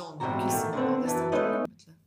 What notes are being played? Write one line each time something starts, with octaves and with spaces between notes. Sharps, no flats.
E2 G#2 G3 C4 F#4 A#5
D#3 F#3 A3
D3 B3 C4
F#2 E3 A5
G#3 A3 B3 C#4 D#4